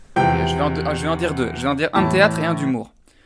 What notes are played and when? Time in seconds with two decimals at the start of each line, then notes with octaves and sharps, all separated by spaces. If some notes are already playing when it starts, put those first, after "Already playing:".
0.16 E2 C3 F3 G5
1.95 A2 E3 A5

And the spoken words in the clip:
Je vais, en, je vais en dire deux. Je vais en dire un de théâtre et un d'humour.